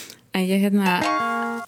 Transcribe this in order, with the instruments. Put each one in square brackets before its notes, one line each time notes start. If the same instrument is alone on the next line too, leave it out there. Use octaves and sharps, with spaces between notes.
[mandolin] A5
[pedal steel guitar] D#4 [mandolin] G#4 F5 C#6
[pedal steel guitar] A#3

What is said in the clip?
En ég hérna